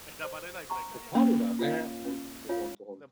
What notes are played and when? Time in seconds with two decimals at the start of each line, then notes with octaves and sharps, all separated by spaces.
0.24 C5
0.70 F#5 A#5 C#6
1.15 A#3 C#4
1.59 F4 A#4 C#5 F5
2.05 C#4
2.49 F4 A#4 C#5 F5